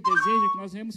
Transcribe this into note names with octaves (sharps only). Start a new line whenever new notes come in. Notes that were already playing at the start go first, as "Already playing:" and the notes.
C6
D6
G6
C#6